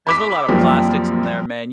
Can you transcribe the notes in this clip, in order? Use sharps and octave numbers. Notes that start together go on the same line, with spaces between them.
B5 D6 B6
F#2 F3 G3 A#3 C4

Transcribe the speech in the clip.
There's a lot of plastics in there, man.